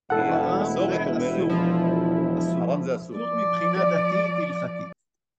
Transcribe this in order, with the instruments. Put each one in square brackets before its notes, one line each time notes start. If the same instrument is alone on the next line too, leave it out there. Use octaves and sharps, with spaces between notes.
[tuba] E1 [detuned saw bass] E4 [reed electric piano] A4 F#5
[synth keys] F3
[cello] F3 D5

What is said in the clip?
כי המסורת אומרת... אסור. אסור. חרם זה אסור. אסור מבחינה yeah. דתית הלכתית.